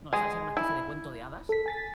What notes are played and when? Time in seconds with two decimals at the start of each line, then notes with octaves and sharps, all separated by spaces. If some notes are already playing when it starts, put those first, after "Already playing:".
0.13 G#3 G#4
0.57 E4
1.49 A4 B6
1.66 G#5 A6 B6